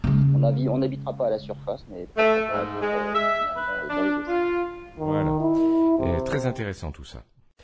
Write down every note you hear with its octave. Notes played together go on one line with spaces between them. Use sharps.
C#3 G#3
A3
G#2
G#3
E5
B4
D4
F4
D#3
E4
C3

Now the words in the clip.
on n'habitera pas à la surface, mais peut-être qu'on pourra vivre finalement dans les océans. Voilà, très intéressant tout ça.